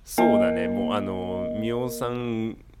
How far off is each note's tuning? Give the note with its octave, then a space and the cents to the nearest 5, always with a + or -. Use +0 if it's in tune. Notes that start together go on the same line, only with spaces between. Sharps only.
A#3 +30 A#4 +0 D#5 +0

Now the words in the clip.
そうだね。もうあのみおさん